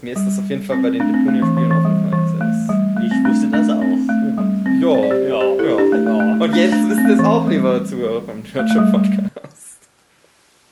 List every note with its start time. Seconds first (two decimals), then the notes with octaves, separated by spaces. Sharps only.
0.16 G3
0.72 C4
1.00 A3 D4
1.14 C4
1.28 A3
1.42 E3
1.57 E3
1.71 E3
1.85 G3
2.13 E3
2.41 A3
2.69 G3
2.97 A3
3.11 C4
3.25 A3 D4
3.54 A3 D4
3.81 C4
4.09 A3
4.38 G3
4.66 C4
4.95 C5
5.03 D5
5.11 G4 C5
5.40 G4 C5
5.59 E4 A4
5.78 D4 G4
5.92 A3
6.07 A3
6.20 A3
6.34 A3
6.53 A3 D4
6.72 A3 D4
6.90 A3
6.98 C4
7.05 A3
7.19 E3
7.47 G3
8.59 A3
8.71 A3
8.78 G3
8.97 G3